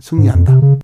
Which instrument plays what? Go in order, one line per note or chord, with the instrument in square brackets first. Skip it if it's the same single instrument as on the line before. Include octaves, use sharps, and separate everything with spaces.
[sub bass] G#2
F2
C3
C#3